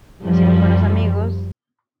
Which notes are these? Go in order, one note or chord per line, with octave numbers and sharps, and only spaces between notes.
F#2 F3 G3